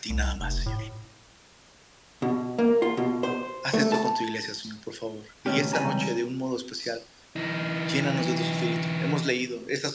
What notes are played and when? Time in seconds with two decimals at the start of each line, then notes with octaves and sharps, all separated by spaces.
0.10 C2
0.40 F1
0.66 A2
2.22 B2
2.59 A#3
2.82 F4
2.97 B2
3.23 C5
3.74 A3
3.92 A5
5.46 B2 D#3 A3 C#4 G4
5.73 C#2 C3 E3 G3 G#5 A#5
7.36 E3 D#4